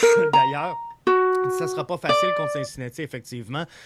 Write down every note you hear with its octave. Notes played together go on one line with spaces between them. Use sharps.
A#4
A#5
F#4
D5